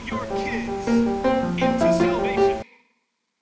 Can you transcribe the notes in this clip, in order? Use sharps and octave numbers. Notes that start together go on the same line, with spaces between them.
A2
G3
A#2
G3
A#2 A#3
G3
A#2 C4
F3
A#2 C4
F3 E4
A2 F4
G3
A2 G4